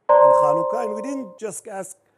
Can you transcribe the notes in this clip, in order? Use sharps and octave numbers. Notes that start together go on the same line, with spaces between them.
C5 D5 A5 A#5 C6